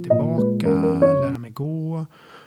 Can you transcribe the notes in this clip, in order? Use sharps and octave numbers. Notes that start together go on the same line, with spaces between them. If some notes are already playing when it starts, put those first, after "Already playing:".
Already playing: F3
A#2 D#5
G#3 B4
F#2 A#4
A#4
F#2
C#5
C#3